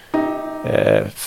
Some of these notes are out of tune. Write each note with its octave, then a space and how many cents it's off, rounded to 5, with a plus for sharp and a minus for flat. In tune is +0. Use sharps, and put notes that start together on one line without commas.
D#4 +0 G4 +0 E5 -35